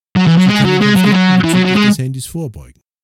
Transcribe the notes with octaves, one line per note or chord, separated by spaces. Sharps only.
F#3
E3
F#3
G#3
F#3
G#3
F#3
G#3
F#3
E3
F#3
F#3
G#3